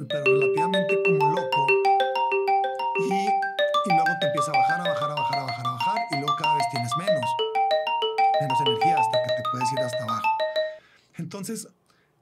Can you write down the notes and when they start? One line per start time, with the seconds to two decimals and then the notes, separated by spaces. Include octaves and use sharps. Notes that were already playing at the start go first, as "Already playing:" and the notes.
0.10 D5
0.26 G4
0.42 G4
0.57 A5
0.74 D5
0.89 G4
1.05 G4
1.21 A5
1.37 C5
1.52 A#5
1.68 G4
1.85 G5
2.00 C5
2.16 A#5
2.32 G4
2.48 G5
2.64 C5
2.79 A#5
2.95 G4
3.11 G5
3.27 G5
3.42 G6
3.59 D5
3.74 D6
3.90 G5
4.06 G6
4.22 D5
4.38 D6
4.54 G5
4.70 G6
4.85 D5
5.02 D6
5.17 A#5
5.33 F5
5.48 F5
5.65 D6
5.80 A#5
5.97 F5
6.13 F5
6.28 D6
6.44 A#5
6.60 F5
6.76 F5
6.92 D6
7.07 D#5
7.23 A#5
7.39 A4
7.55 G5
7.71 D#5
7.87 A#5
8.02 A4
8.18 G5
8.34 D#5
8.50 A#5
8.66 A4
8.81 G5
8.97 A5
9.14 D#5
9.29 D#5
9.45 D#6
9.61 A5
9.77 D#5
9.93 D#5
10.08 D#6
10.24 A5
10.40 D#5
10.56 D#5